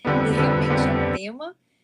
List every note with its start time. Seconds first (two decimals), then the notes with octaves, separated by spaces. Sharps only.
0.05 F2 D3 G3 B3
0.37 F2 D3 G3 B3
0.70 F2 D3 G3 B3